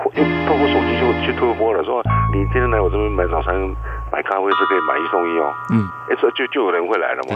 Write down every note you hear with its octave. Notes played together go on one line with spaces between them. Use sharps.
E2 D4 F4 G#4
A1 C#6
B5 D6 D#6 F6 A#6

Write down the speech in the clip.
用透过手机就去推播了，说你今天来我这边买早餐、买咖啡是可以买一送一哦。嗯，哎，这就就有人会来了嘛。